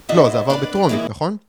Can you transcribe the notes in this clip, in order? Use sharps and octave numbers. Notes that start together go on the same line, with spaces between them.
D4 D#4 F#4 A4 D#5 E5
E4 C5
D4 B4 D5
D5
E3 G#3 A#3 B3 E4